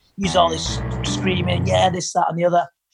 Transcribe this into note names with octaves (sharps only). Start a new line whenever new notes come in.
E2
B1 A2
E2 B2 G3 D4
F#2 B2 D3